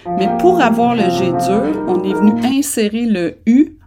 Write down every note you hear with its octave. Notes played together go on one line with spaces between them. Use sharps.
F3
A#3 G4
F3
A#3 G4
C3
F3 C4 F4
C3
F3 C4 F4
G3
D#4 A#4
G3
D#4 A#4
A#2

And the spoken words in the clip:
mais pour avoir le G dur, on est venu insérer le U